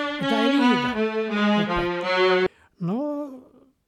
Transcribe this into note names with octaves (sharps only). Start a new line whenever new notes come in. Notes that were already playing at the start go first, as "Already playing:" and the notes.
Already playing: D4
C#4
B3
A3
G#3
F3
F#3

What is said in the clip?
Bet tā ir Rīga upe. Nu,